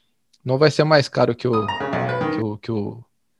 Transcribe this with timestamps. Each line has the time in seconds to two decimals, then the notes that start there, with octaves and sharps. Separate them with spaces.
1.53 D#6
1.68 A#5
1.80 C#3
1.93 B1
2.09 B4
2.21 D#3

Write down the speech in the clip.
Não vai ser mais caro que o, que o, que o,